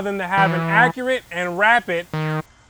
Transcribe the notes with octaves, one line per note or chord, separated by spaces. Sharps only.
E3
D#3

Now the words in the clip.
them to have an accurate and rapid